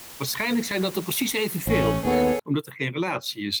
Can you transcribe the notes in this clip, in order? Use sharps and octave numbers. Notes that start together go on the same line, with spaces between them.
A1 A3 C#4
D#2 B3 G#4 A4 C#5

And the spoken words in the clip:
Waarschijnlijk zijn dat er precies evenveel, omdat er geen relatie is.